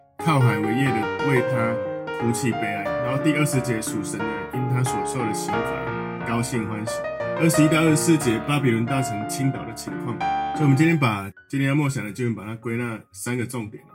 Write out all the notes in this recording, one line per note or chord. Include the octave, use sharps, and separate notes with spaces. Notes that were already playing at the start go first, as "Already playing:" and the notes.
G2 G#4
A#4
D#3
G4
G2 G4
A#4
D#3 A#4
C5
G2
D#3
A#4
G2 G#4
D#3 F5
D2 D5
D3 F3
D2
D3 F3
D2 A#4
D3 F3 G#4
D2 G#4
D3 F3 G#4
G#4
C2 A#4
A#2 F3
C2
A#2 F3
C2 D5
D#5
A#2 F3 D5
C5
C2 D#5
A#2 F3
D2
D3 F3
D2 F5
D3 F3
D2
D3 F3
D2 G5
D3 F3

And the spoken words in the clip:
靠海为业的为他哭泣悲哀。然后第二十节属神的因他所受的刑罚高兴欢喜。二十一到二十四节，巴比伦大城倾倒的情况。所以，我们今天把今天要默想的经文，把它归纳三个重点。